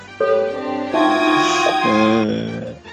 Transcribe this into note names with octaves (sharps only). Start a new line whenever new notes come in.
G4 A4 C#5
C4 D4 G4
D#4 F4 F#4 E5 G5 D#6 G#6
C6